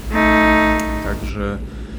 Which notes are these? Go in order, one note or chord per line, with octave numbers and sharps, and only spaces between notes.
A3 D#4